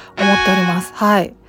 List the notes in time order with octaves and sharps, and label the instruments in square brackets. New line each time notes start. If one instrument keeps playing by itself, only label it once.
[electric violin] F#4 G#5